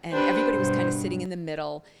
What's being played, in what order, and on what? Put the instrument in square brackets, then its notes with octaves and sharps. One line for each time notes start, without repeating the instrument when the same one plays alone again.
[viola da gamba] D4 G4 B4 [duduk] C5
[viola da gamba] G2 B2